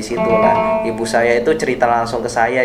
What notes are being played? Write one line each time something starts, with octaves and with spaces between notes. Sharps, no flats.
A3
A3
A#3
A3